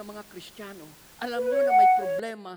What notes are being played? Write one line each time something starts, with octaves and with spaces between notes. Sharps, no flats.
B4
C#5
F#5
C#5